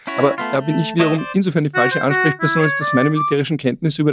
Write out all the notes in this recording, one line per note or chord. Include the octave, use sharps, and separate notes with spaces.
C#4 E4 F#4 C#5
A3 B3 F4
A3
A3 C#5 D#5 E5
C5 D5
F#4
C5
F#4
E4
C#5
D5
D6